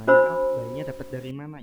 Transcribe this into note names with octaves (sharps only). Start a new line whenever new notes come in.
D4 F#4 C5 B5 E6